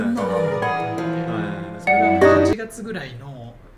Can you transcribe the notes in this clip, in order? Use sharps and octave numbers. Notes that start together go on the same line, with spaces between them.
G2 G#4 A#4 D5
E3 G#4 D5 F#5 B5
F3
F#2 E4 D5 F#5 C#7
D4 D#4 G4 D5 D#5 D#6